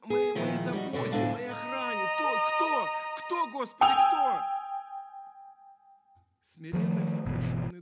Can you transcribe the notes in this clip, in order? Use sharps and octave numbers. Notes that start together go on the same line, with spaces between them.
G#4
A#2 D#3 F3 E4
G3 D#4 F#4
B2 D3 D4 C#5
D2 A2 D3 B3 D4 F5
D#5 A#5
G5 G#5 D#6 E6 F7
D#3 F3 G#3 A3
G1 B2 E3